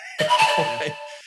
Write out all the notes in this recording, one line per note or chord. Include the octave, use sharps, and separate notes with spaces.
D#5
B5
A5
D5